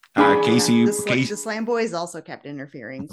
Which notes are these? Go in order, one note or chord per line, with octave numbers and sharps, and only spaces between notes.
D4 G#4 B5